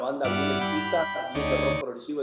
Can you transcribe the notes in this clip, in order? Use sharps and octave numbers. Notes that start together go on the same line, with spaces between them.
G2 E4 D5 F#5 D6 F6
G5 B5
D2 D#4 C#5 D5